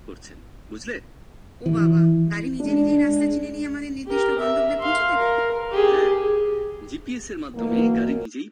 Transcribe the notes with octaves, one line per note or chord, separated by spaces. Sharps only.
E3
G#3 D4
G4 A#4
E5
F5 C6
A#4
G4 G#4
G#2 B2 E3 F#3 A#3